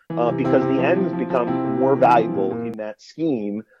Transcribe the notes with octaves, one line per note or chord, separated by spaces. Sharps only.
E3
C3
C3 C4 E4
C3
F3
F3
F3
F3
C3 C4 E4
C3
C3
E3
F3
A#2
A#2